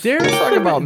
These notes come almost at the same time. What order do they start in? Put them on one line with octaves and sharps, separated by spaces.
A#4 C#5 D6 G5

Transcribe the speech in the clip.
There's let's talk some, about Mr.